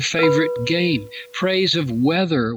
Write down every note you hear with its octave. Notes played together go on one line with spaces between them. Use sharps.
B4 B5